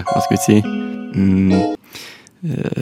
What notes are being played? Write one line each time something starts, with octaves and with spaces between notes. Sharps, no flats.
C#5 F5 F#5 C6 C#6
G#3 B3
D#4 G#4 A4 B4 F5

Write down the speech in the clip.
hva skal vi si mm,